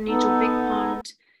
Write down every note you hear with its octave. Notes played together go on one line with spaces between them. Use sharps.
B3 D#4 A4